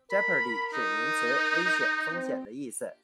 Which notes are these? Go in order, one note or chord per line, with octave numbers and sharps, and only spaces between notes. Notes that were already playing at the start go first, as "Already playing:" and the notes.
A#4 B5
D#4
C4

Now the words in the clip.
Jeopardy 是名词，危险风险的意思。